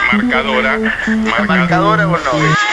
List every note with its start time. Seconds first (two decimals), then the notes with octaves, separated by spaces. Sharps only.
0.12 G#3
0.23 B3
0.34 A#3
0.44 A3
1.07 A3
1.38 G#3
1.49 F#3
1.59 F3
1.69 E3
2.32 D#3